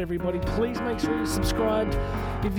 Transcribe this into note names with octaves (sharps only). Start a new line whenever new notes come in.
F#3
D#2
D#2
D#3
F#3
D#2
C#3
E1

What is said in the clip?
everybody, please make sure you're subscribed. If